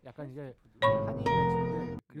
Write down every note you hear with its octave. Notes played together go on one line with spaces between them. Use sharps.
G#1 A2 C3 C#5 B5 C#6
F1 B3 A#4